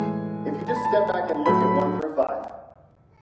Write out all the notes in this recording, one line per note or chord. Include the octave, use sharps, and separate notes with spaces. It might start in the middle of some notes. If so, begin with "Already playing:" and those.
Already playing: A2 E3 G#3 G#5
A5
B5
A5
A2 F#3 A3 B5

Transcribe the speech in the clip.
if you just step back and look at 1 through 5,